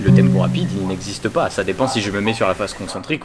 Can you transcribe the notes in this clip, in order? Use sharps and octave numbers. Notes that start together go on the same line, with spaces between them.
C3 F#3